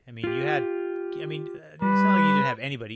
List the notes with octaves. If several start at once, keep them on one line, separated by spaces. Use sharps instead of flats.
F4 G4
G3 B4